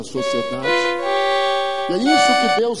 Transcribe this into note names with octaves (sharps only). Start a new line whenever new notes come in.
C#5
F4 B4
G4 C#5
D5 F#5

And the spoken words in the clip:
a sociedade. É isso que Deus